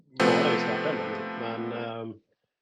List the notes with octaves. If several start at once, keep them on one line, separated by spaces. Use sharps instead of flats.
C3 F3 A3 B3 C4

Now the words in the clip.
vara i startelvan nu, men eh,